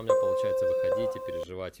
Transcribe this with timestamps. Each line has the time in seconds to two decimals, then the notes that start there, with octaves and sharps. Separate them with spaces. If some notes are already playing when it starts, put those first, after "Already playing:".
0.10 C5
0.92 C5